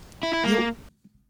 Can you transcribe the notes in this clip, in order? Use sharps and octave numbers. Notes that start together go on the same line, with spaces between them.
E4
E4
A#3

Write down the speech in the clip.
E eu